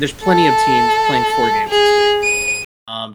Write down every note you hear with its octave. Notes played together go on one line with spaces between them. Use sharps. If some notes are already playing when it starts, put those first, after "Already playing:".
A4
G#4
D#7